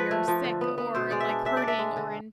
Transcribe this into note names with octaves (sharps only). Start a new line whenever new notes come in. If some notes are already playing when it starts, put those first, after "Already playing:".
Already playing: F3 B4
A3
F3
D3
B3
B3
B2 C5
G#3 D5
E5
D4
D4 E5
D5
D4
E5
G#3
D3